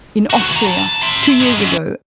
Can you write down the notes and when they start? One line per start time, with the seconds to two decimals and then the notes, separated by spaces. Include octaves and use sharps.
0.30 A3 F#4
0.52 E3 A#5
0.67 A5
1.02 E5 C6
1.40 G2 G#3
1.57 F#2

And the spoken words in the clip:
in Austria two years ago